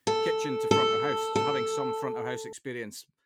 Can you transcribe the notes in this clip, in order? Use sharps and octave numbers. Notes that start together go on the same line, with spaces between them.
A4
A4
A4